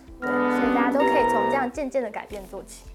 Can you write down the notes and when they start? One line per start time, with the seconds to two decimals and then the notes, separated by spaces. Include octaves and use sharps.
0.22 D3 G#3 B3 F6 A#6
0.59 C4 C#4 G4
1.00 C2 B3 G4 B4 A#5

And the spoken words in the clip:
对，所以大家都可以从这样渐渐的改变做起。